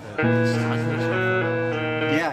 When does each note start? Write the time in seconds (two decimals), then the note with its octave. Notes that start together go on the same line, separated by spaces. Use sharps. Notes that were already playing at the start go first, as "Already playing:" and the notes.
0.18 D#3
0.23 A#2 E3 A#3
0.53 D#3
0.83 E3
0.90 D#3
0.97 E3
1.12 F#3
1.42 E3
1.72 D#3
2.01 D#3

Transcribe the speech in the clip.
the, the sadness of it. yeah,